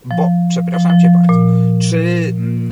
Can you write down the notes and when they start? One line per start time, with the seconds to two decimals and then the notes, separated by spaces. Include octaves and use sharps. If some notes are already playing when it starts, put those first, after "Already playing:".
0.11 F3
0.74 F3
0.90 F3
1.05 F3
1.29 A#2